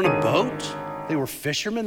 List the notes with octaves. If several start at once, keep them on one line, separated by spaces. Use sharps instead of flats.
G#1 D3 D#3 G#4 C#5 D#7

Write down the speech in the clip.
in a boat. They were fishermen,